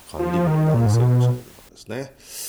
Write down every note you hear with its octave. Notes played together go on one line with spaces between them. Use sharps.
F3
D#3
A#2
G#2
A#2
B2